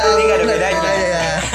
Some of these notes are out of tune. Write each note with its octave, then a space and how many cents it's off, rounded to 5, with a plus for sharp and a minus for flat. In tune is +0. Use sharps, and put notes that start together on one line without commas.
D4 +0 A4 +0
E4 -20 D5 +0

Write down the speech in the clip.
Tadi gak ada bedanya. ya.